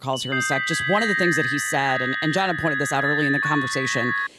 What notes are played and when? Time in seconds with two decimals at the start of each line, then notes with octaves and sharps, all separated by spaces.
0.13 F#7
0.32 D#6 G6 C7
0.43 C7
0.52 B6
0.71 G#6
0.84 B6
0.98 A#6
1.09 A#6
1.22 A6
1.33 G#6
1.45 A6
1.87 D#6 F#6
2.65 G#6
2.99 G#6
3.04 A6
3.23 A6
3.36 A6
3.43 C#6 F#6 G#6
3.74 B6
3.86 A#6
3.97 A6
4.09 G#6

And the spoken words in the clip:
calls here in a sec. Just one of the things that he said, and, and John had pointed this out early in the conversation,